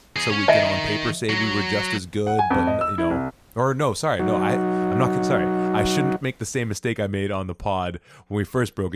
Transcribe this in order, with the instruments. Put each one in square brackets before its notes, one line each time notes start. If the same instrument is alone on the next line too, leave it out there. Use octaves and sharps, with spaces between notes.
[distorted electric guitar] E2 G#4
C#4 C#5
[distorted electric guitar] D#3 [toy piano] D#5 E5
[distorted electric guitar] F#3
[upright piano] F#5
G#5
F2
D#5
E6
E4
C2
[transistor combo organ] F#3 D#4 F#4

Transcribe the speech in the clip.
so we can on paper say we were just as good, but you know, or no, sorry, no, I I'm not sorry. I shouldn't make the same mistake I made on the pod when we first broke